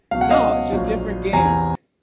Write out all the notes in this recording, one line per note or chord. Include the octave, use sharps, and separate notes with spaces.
C#2 B2 F#3 F5
F#5
D#5 F5
A#1 A#2 F#3
E2 C3 E3 G#5 A#5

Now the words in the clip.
No, it's just different games.